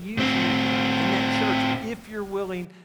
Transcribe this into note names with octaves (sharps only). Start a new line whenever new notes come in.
A2 C4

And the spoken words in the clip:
use you in that church if you're willing